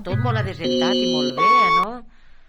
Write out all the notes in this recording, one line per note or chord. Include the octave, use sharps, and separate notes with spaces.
G#2 B2
B3 F#4 C5
A4 C#6